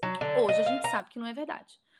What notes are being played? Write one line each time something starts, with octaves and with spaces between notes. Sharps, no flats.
F#3
D3
D#5
F5
A#5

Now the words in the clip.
O que hoje a gente sabe que não é verdade.